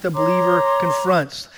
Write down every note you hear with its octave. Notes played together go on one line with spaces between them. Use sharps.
C#5 A#5 C6 D6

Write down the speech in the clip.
the believer confronts.